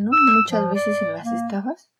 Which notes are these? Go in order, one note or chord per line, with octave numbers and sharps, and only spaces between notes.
E6
F3
D5
A#3